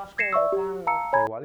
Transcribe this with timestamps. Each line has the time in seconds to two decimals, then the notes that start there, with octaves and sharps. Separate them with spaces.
0.18 G#6 A#6 C7 C#7 E7
0.33 D5 E5 C#6 E6
0.52 G4
0.87 F5 A5 A#5 E6 C#7
1.13 C#5 G#5 A#5 B5 G#6